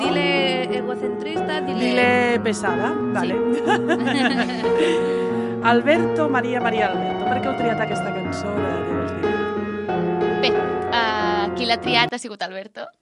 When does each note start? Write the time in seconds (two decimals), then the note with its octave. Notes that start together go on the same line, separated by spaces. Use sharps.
0.04 F3 F#4
0.36 G#3
0.69 G#3
1.03 G#3
1.36 F#3 F#4
1.68 F#3
2.02 G#2
2.34 G#2
2.67 B2 G#4
2.99 B2
3.32 G#3 A#4
3.65 B2
3.98 B2
4.30 F#3
4.63 F#3 A#4
4.96 F#3
5.30 A#2
5.62 A#2
5.95 A#2 A#4
6.27 G#3
6.61 F#3 F#5
6.77 F#5
6.93 F#3 F#5
7.10 F#5
7.25 G#2 F#5
7.43 F5
7.59 D#3 F5
7.92 F#3 F5
8.25 F#2
8.57 F#2 G#4
8.91 F#2
9.23 G#3 G#4
9.56 G#3
9.88 F3 F#4
10.21 G#3 G#4
10.48 G#4
10.54 F2 F#4
10.87 F2
11.19 F#3 F4
11.52 F#3
11.85 D#3 F#4